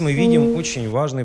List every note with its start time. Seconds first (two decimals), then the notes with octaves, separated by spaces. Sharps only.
0.17 A#3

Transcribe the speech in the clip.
мы видим очень важный